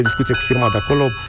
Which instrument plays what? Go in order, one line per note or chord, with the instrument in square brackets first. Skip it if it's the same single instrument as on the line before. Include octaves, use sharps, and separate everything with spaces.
[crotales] E6 [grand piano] F#6
[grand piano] F#6 [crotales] G#6 D#7 F#7
[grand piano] C#6 [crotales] E6
[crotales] G#6 D#7 F#7